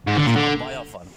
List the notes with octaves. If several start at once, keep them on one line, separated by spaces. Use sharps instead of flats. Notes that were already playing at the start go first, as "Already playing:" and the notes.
G#2
D3
A#2
D3